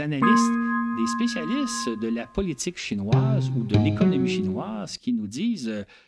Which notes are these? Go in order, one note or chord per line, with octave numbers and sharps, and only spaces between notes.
A#3 C6 D#6 G#6
C3
G#2
F#3